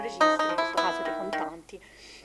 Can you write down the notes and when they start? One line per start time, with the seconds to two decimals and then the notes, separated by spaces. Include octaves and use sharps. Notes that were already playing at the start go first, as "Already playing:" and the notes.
Already playing: C#3
0.20 F3 D#4
0.39 D#4
0.49 F3
0.58 E4
0.77 B3 E4
1.05 D#3
1.33 D#3